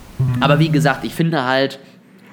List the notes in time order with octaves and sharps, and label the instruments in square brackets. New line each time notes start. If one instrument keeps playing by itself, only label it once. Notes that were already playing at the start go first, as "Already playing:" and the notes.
[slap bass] C3
B2
B3
D#3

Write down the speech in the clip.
aber wie gesagt, ich finde halt,